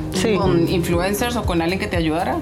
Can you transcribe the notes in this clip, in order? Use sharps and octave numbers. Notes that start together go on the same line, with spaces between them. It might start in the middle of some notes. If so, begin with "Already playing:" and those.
Already playing: D#2
F#3
C#3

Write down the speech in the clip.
Sí. ¿Con influencers o con alguien que te ayudara?